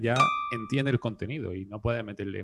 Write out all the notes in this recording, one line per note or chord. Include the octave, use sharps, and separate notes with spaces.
D6 D#6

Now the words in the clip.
ya entiende el contenido y no puede meterle